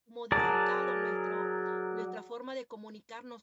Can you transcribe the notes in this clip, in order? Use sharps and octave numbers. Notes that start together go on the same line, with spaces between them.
F#3 G#4 A#4 D5 A5